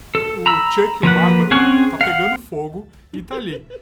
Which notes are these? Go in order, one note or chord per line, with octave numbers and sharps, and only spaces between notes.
A4
A#5 B5 E6
F3 A#3 B4 F#5
C4 C#4 G#4 F#5 C#6
F5 F#5